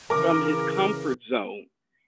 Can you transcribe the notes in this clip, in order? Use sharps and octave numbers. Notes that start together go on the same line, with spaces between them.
C#3 E3 A#4 D6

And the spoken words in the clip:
from his comfort zone